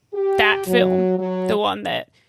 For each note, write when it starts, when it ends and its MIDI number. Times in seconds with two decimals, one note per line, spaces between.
0.14 0.64 67
0.67 1.15 54
1.18 1.52 54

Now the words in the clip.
that film, the one that